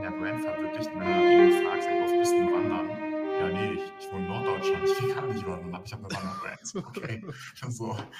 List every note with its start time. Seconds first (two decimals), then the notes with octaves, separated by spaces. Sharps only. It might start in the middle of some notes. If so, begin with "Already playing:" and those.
Already playing: D#4
1.02 F4
1.38 G4
1.76 F4
2.51 D#4
2.87 D#4
3.25 G4
3.99 G4